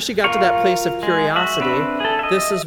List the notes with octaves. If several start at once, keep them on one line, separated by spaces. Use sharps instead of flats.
F4 A#4 F5 C#6
G#3
F#4 E5
C4 D4 B4 E5
G#4 A4
D#5 E5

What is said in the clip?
she got to that place of curiosity, this is